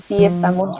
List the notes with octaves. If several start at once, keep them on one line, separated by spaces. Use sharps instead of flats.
F3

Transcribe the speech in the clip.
sí estamos